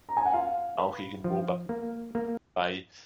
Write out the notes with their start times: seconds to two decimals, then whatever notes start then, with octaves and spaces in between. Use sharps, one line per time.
0.09 A#5
0.17 G#5
0.25 F#5
0.34 F4 F5
0.79 B4
1.24 F3
1.69 A#3
2.15 A#3